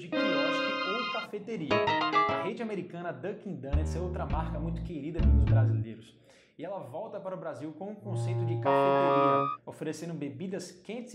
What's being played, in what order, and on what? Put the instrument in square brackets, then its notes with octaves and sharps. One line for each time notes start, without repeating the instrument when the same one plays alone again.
[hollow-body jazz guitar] C#4 D#4 [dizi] C5 [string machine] C6 D#6 F6
[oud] G#3 E4 [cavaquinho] C#5 D#5
[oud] D#3 [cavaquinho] D#5 E5 A#5
[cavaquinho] F5 C6 D#6
G#4 E5 D6
[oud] C#4 E4
[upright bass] D#2
A#1 E3
C#2 A2
A2 C#4
[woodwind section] A#2
[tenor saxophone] C#3 [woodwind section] A#5
[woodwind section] G#4 G#5 A5
D6 D#6